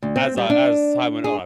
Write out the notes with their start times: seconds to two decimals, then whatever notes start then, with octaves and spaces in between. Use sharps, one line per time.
0.03 D2
0.16 C4
0.37 G3
0.50 D4
1.24 G#4